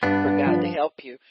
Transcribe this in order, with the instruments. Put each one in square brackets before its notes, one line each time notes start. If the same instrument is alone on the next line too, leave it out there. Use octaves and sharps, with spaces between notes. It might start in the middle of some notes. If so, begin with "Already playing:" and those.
[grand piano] G2 [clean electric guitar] B3 D4
[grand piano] G2
F3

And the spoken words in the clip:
for God to help you.